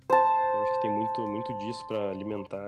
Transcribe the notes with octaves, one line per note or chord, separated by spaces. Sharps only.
C5 A5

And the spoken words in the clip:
Então acho que tem muito, muito disso para alimentar